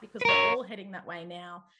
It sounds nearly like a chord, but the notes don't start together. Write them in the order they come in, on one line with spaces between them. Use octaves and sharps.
B4 A#4 C#5